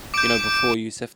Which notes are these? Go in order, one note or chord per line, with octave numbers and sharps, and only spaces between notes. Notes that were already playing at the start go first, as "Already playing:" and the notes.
D6 G6 D7
D7